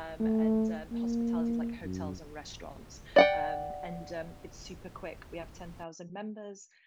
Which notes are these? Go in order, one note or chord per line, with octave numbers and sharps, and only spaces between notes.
A3
A#3
F#2
D5 F#5 G5